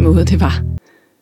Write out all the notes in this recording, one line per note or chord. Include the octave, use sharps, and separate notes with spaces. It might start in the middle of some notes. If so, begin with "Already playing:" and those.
Already playing: E2 B2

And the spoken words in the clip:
måde, det var?